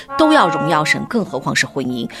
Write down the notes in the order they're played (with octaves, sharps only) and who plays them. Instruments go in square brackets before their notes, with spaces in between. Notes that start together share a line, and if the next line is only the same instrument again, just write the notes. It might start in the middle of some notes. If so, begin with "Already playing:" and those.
[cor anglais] C#4